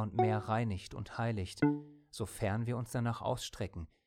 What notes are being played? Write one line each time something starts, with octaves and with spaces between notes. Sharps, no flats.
F#4
D3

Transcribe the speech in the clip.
und mehr reinigt und heiligt, sofern wir uns danach ausstrecken